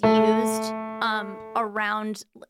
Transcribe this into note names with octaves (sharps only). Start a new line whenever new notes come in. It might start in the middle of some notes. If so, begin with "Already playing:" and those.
A3